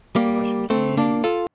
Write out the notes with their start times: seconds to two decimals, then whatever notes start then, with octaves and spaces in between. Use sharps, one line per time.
0.16 G3 A#3
0.70 A3 C4
0.97 A#3 D4
1.24 F4 A4